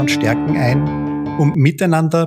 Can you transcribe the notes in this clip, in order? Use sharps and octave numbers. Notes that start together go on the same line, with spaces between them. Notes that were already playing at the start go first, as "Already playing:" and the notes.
Already playing: D4
D3
D2
D3
D2
D3
D2
D3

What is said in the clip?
und Stärken ein um miteinander